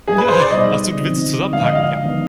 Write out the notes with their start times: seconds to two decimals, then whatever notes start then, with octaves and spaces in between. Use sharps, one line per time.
0.07 G#4
0.18 B4
0.28 C5
0.40 D5
0.49 B2 G3 B3 D#4 G#4 D#5
1.01 D3 F3 C4 D#4
1.52 D3 F3 G#3 F5
1.64 D#5
1.75 F5
2.03 D#3 B3 D#4